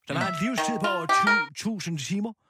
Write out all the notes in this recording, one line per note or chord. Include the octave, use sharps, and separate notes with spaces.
E5
D#3
F4
G4
A#4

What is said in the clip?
Der var Mm. en livstid på over 1000 timer.